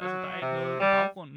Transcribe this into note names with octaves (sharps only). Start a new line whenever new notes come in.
F#3
C3
G3